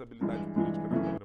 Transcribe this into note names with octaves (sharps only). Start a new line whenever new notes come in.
G2 E3 G#3
G2 E3 G#3
F#2 C#3 E3 A3 C#4